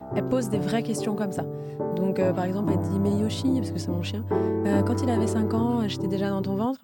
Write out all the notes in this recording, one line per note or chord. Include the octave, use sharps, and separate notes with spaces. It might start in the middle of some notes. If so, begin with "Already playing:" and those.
Already playing: C2 C3
C3 F#3 C4
D3
A3 D4 G4
D3
A3 D4 G4
A1
G2 E3
A1
G2 E3
G2
F#3 A3 E4 G4
G2
F#3 A3 E4 G4
C3
E3 G3 D4
C3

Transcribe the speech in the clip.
elle pose des vraies questions comme ça. Donc, euh, par exemple, elle dit Mais Yoshi, parce que c'est mon chien, euh, quand il avait 5 ans, j'étais déjà dans ton ventre?